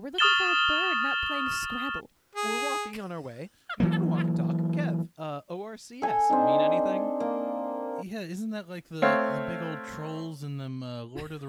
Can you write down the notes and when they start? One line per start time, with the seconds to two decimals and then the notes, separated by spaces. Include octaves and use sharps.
0.18 C#6 D#6 F6 A6 E7 G7
2.35 G#4
3.80 E3 F#3 A#3
6.02 A4 G#5
6.30 C4 D4 D#4
7.20 A#3
9.02 A3 C4 C#5 F5